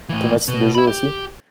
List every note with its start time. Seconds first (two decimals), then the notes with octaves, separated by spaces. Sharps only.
0.09 A2 E3
0.48 B2
0.75 E5 B5
0.87 G4